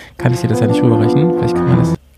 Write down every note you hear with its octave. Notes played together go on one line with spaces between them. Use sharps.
F3
F3
B3
D4
F3
B3
F3
F3
F2
E3